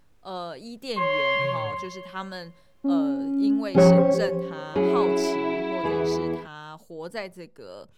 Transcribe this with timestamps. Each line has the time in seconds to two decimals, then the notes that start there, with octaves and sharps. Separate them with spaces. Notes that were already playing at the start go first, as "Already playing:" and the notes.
0.98 C#5 C6
2.84 C#4
3.75 F3 C#4 G4 C#5
3.97 C5
4.75 F#3 C#4 E4 G#4
5.84 E2 E3 G#4